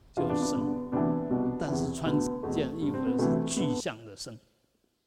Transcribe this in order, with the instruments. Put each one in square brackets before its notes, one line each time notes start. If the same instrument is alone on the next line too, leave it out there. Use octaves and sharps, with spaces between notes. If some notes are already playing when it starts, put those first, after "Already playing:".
[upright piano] E2 C3 E3 D4 F4
B3 D4
B3 D4
G2 D3 B3
D2 C3 E3 B3 D4
C2 B2
E2 C3 E3
D2 D3 B3
E2 B2 A3
G2 D3
C4
B3
D2 C3 E3 A3
D3 B3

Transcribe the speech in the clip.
就生，但是穿这件衣服的是具象的生，